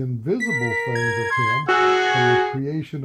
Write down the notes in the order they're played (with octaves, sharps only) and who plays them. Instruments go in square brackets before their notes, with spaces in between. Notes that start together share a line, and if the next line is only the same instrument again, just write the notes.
[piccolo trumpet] A#4 [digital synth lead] B6
[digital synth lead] G#6
[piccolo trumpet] C6
[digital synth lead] F#4 [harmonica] G#4 F#5 G#5 [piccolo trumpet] E6
[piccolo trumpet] G#6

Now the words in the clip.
invisible things of him from the creation